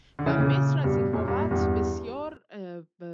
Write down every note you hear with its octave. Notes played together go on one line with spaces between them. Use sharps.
D3
C#3 E3
A#2 C#3
G2 B2
F#2 A#2
G2
A#2
E2 G2